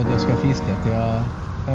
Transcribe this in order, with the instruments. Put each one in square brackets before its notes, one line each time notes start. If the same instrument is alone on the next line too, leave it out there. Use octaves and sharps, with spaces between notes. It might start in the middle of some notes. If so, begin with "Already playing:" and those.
[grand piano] D#2 D3 F#3 A#3